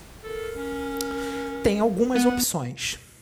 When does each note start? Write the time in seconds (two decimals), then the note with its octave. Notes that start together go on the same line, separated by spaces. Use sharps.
0.23 A4 A#4
0.56 C#4
2.15 B3 F#5 D#7